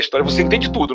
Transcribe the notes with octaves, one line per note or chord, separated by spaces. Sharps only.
C2 C3 F3